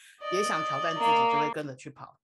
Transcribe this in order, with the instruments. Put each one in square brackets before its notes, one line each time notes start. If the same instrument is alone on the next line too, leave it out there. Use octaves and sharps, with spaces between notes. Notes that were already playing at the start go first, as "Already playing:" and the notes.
[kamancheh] D5 D#5
[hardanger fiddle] A#3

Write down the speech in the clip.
也想挑战自己，就会跟着去跑。